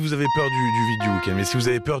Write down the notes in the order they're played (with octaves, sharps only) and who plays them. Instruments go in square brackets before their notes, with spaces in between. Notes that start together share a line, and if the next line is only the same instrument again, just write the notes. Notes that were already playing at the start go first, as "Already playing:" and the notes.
[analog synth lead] A#5
F4